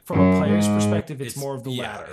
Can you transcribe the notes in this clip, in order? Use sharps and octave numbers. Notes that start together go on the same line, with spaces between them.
F#2
G#2